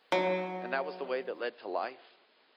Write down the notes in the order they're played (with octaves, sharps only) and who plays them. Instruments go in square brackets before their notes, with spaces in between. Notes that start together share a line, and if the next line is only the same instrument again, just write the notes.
[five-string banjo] F#3